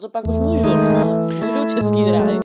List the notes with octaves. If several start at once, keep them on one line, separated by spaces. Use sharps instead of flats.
E2 A3
D#3 G#3 D#4
E3
A3 E4
A2 G#3
F#3 A3